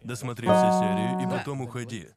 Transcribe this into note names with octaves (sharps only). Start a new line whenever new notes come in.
F#3 D#5